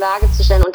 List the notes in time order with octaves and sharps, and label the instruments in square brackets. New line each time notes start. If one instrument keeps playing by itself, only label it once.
[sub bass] A#1